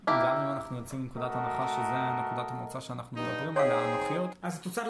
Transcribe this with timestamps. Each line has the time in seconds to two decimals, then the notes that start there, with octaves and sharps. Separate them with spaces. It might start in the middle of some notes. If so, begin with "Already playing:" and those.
0.07 A#3 E4 G4
1.16 A3 F#4 A#4 D#5
3.16 G2 D#4
3.56 C4 D#4 G#4 C#5 F5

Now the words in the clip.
גם אם אנחנו יוצאים מנקודת הנחה שזה נקודת המוצא שאנחנו מדברים עליה, האנוכיות, אז התוצר